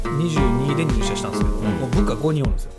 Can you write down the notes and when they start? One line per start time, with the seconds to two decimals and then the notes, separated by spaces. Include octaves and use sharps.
0.05 A#2
0.36 G3 A#3
0.68 A#2
1.01 G3 A#3
1.33 G#2
1.65 E3 G3
1.97 G#2